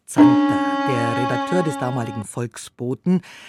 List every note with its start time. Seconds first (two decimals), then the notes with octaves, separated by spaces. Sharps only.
0.18 C#4 D4